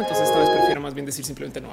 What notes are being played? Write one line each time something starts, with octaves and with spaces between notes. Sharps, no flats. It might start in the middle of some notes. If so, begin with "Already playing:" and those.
Already playing: C5 D#5 G#5
G#4 C5
F#4 A#4
D#4 F#4
F4